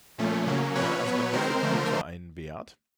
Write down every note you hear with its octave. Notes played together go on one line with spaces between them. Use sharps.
A#2 F3 A3 C#4
C#3 F#3 A#3 C#4
C3 F3 A#3 C#4 B4 C#5
B2 F#3 B3
D#3 G#3 C4 A#4 C5
D3 F3 A3